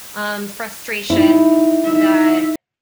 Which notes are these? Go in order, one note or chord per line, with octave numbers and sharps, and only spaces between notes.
D#4 E4
D#4 E5